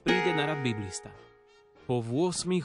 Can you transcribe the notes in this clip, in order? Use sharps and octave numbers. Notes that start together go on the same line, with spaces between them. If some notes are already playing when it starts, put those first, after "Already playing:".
G#4 A#4 F#5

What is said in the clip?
príde na rad biblista– Po 8